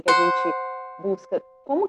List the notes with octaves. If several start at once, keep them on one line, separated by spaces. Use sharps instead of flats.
C5 F#5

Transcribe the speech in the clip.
que a gente busca como